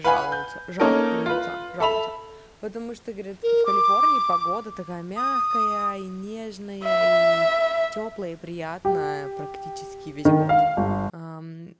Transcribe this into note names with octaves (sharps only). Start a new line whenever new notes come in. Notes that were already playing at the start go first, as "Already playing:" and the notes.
B4 F5 F#5 G#5 B5
G6
A#3 C#4 D#4 A4 A#4
F4 B4
A4 E5 B5 F7
A#4
D6
D#6
E5
G4
D#3
F5
G1